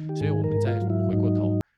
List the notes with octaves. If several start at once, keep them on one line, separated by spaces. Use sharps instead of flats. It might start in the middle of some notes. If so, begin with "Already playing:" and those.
Already playing: D#3
G4
G#2 G#4
A#4
G#2
F4
F#3
E4
G#2 D#4
F#3